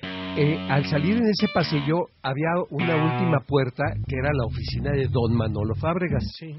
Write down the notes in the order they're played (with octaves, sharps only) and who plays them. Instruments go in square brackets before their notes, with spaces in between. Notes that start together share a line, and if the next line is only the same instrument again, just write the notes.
[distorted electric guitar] F#2
D5
D2
[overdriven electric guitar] B2
[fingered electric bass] A1 G#2
E1 C3 B3
C2 B2 F#3
E1 G2 C#3
C#2 G#2 G3 A3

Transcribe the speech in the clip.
eh, al salir en ese pasillo había una última puerta que era la oficina de don Manolo Fábregas.